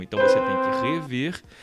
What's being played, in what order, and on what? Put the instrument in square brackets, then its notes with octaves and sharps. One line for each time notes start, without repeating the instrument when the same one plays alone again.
[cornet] C4 [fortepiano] B4 C5